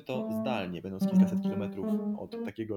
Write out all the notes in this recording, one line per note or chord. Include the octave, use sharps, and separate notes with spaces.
A3
G3
F#3
G3
G3
A3
G#3
A#3